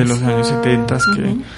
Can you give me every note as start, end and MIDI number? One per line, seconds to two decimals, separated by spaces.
0.24 0.96 58
1.00 1.12 89